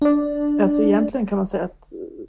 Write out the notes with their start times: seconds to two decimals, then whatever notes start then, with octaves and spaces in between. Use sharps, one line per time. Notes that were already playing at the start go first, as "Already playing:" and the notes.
0.02 D4 D5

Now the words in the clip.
alltså egentligen kan man säga att